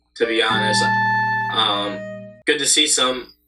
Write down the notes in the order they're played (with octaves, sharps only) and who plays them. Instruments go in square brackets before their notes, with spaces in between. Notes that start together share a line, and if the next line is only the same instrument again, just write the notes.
[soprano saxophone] D5
[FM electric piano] A#2 G3 [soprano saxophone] A5
[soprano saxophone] D#5